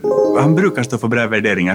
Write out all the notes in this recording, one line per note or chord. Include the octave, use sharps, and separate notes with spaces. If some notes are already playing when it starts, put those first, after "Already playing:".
G#4
C5
G#4
D#4